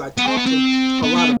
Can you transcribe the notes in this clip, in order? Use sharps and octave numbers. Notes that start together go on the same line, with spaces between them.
B3
C4
B3
C4
B3
B3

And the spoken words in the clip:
I talk to a lot of